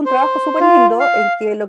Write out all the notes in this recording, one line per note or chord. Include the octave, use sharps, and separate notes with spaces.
C5
F4
F5